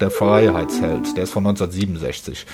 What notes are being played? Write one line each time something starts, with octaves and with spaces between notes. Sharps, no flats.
B4
A4
E4
G4
E4
D4
B3
D4
D4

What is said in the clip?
der Freiheitsheld, der ist von 1967.